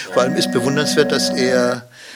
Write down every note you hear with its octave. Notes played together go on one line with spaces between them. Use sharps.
F#3 G3 B3 C#5 D#5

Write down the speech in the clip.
Ja. Vor allem ist bewundernswert, dass er,